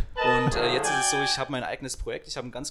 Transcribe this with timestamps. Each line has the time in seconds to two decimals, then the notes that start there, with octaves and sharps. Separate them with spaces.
0.17 A#4 B4 D#5 A5
0.51 A2 D3 F3 F#3 G#4
0.84 F#4 D5 G5 G#5